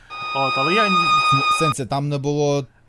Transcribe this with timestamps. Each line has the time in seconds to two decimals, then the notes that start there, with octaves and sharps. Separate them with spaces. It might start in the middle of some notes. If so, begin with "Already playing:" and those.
0.17 D#6